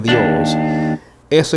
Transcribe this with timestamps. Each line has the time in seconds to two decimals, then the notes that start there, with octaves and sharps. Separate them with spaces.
0.09 D#2 D4